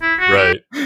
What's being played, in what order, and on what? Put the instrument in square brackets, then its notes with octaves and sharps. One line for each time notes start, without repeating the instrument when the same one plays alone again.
[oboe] E4
F#4
G4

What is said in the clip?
right.